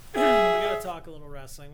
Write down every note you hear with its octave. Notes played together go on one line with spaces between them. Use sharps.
G#4 E5